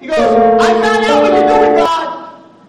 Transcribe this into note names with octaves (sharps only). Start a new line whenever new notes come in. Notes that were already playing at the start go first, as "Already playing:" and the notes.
A#3
A3
A#3
D4
F#4
A4